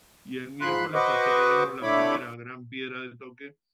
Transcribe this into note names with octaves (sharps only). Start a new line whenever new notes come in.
G#2 F3 B5 C6 F#6
F#4 B4 C5 D#5 C#6 D6
D3 A3 E4 C#5 B5 D6